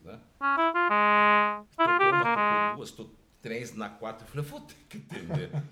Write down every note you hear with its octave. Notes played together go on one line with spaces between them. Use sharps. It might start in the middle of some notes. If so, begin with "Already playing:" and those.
C#4
E4
F4
G#3
E4
F4
G4
F4
A#3
G#3